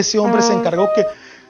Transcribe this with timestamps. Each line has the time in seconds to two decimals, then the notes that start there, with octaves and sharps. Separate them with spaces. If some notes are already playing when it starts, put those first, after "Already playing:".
0.24 A#3
0.77 D#5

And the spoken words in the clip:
ese hombre se encargó que